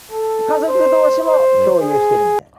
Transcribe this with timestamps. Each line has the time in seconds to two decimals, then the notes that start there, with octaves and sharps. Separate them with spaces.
0.11 A4
0.68 C5
1.24 C5
1.81 G#4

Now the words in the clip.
う家族同士も共有してるみたいな。